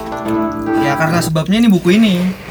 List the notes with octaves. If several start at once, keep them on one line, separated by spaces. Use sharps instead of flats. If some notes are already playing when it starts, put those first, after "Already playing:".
Already playing: A3 E4 G4
D4
A2 A3 E4
A2 A3 G4
E4
G4
B2 G3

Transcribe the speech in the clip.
Ya karena sebabnya ini buku ini.